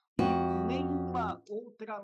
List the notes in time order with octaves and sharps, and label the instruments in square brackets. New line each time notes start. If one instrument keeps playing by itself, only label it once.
[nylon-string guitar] F2 F#4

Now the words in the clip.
e nenhuma outra